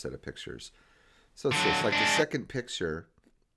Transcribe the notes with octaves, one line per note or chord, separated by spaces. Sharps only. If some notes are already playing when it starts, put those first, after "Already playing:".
D3 F#3
G#3 D4